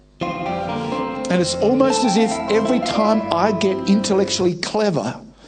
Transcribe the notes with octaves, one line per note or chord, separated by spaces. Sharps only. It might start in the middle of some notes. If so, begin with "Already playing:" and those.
F3 C4 F4
F2 G3 G4
D3 A#3 A#4
A3 C4 C5
C4
F2
D3
A3
A5
C4 G5
F5
F2 E4 E5
C4 C5
D3
E4 E5
A3
F4 F5
D5
G2 E4 E5
G2
F3
C4
G2
G2